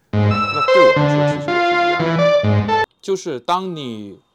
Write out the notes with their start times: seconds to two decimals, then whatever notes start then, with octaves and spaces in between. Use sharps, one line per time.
0.13 G#2
0.31 E6
0.68 C5
0.96 D3
1.48 F4
2.00 E3
2.19 D5
2.43 G#2
2.68 A4